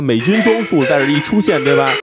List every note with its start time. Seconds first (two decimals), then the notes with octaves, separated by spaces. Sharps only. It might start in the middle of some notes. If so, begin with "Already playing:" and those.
0.20 F#4
0.33 E5
0.45 E4
0.59 A4
0.80 C5
0.98 D#4
1.13 D#4
1.47 A4
1.65 A#4
1.86 G#4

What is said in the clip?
美军装束在这一出现对吧？